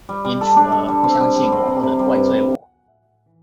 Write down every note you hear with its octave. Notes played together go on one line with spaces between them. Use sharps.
G3
G3
A4
D4
A4
G3
C4
G3
G3
C4
C3
C3
G3
G2